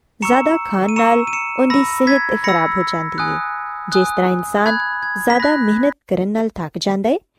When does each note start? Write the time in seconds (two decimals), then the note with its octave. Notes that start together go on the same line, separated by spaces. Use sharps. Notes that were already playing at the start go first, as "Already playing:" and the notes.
0.22 A#5 C#6 E6 C#7 E7
0.89 D#7
0.96 A#5 C#6 E6 C#7 E7
1.27 D#7
1.33 C#7 E7
1.70 B5 E6 A#6
2.07 G#6 B6
2.44 B5 E6 A#6 C#7
3.18 G#5 D#6 F#6
3.92 G#5 D#6 F#6
4.66 B5 F#6 G#6
5.02 G#6
5.30 B6
5.40 B5 F#6 A#6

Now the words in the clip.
ਜ਼ਿਆਦਾ ਖਾਣ ਨਾਲ ਉਹਦੀ ਸਿਹਤ ਖਰਾਬ ਹੋ ਜਾਂਦੀ ਏ। ਜਿਸ ਤਰ੍ਹਾਂ ਇਨਸਾਨ ਜ਼ਿਆਦਾ ਮਿਹਨਤ ਕਰਨ ਨਾਲ ਥੱਕ ਜਾਂਦਾ ਹੈ